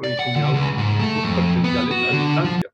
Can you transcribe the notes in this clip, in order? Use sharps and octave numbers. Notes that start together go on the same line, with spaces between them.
D5
F#5
D3
C#2
G#2
A3
F2
B3
F#4
D3
F3